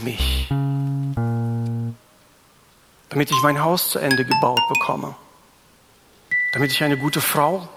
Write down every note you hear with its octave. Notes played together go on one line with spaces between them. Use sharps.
C2
C#3
A#2
C6
G#6
A5
A#5
D#7
B6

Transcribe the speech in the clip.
mich damit ich mein Haus zu Ende gebaut bekomme, damit ich eine gute Frau